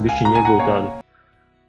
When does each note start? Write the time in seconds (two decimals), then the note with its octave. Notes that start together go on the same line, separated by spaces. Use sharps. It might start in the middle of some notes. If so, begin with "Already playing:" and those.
Already playing: C#2
0.08 F5 G#5
0.25 B2 A#5
0.35 G#5
0.45 F#5 A#5
0.59 A#3 C#5 F5